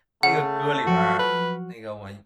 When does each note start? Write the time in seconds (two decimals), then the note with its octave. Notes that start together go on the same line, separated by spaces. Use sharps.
0.23 C#3 A3 F#5
0.87 F3 F#3 F#4 G5
1.19 F#4 B4 F6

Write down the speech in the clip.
那个歌里边那个我。